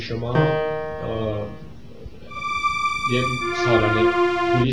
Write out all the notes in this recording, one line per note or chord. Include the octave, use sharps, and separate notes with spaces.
D#3
D6
F4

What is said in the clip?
شما یه سالانه پولی